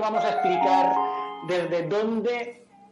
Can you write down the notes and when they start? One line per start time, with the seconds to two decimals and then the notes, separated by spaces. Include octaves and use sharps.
0.15 F5
0.26 G#4
0.38 F#5
0.54 G#5
0.61 C#4 A#5
0.96 G#4 C6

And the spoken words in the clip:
vamos a explicar desde dónde